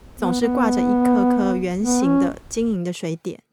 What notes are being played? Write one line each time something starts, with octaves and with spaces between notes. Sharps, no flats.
B3
B3
B3
C#4